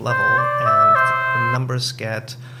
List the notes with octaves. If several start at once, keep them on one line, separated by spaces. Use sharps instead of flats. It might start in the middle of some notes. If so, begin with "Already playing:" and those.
C5
D5
E5
C5